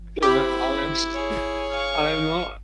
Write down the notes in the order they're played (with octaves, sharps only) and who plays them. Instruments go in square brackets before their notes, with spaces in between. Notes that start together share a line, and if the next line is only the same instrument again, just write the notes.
[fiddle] C4 B5 [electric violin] E4 [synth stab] G4
[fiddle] G#4 C#5
[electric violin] F5 C#6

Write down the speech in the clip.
Ale. Ale no.